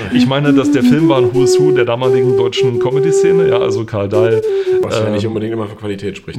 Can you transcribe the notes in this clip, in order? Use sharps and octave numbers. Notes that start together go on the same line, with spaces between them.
B3
C#4
D4
B3
E4
F#4
F#4
G4
F#4
G4
G4
F#4
G4
F#4
A4
A4
G4
F#4